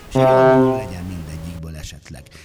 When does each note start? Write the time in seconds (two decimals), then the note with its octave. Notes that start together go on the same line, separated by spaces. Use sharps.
0.15 C3